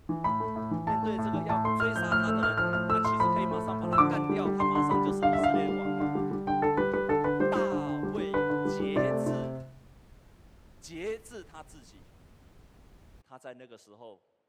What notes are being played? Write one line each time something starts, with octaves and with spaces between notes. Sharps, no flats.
E3
A2 B5
A3
A2
E3
A2 A5
A3
A2
E3
A2 A5
A3 C6
A2 F6
F3 G6
A2 F6
A3 E6
A2 F6
F3 F6
A2 F6
A3 E6
A2 C6
F3 B5
A2
A3
A2
F3
E6
D3 D6
D3
G3
G3
D3 C6
D3 C6
G3 B5
G3
D3 F5
E5
D3
F5
G3
G3
D3
D3
G3
G3
D3 G5
D3 A4
G3 B4
G3 B4
D3 A4
D3 B4
G3 C5
G3 C5
D3
D3
G3
G3
D3 B4
D3
G3
G3
C3 D5
A3
C3